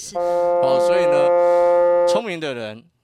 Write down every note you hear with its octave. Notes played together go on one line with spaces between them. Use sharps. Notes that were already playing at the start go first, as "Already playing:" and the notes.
F3